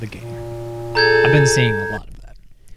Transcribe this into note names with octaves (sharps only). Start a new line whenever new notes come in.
A#2
G#4 A4 A#5 G6 G#6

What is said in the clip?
the game. I've been seeing a lot of that.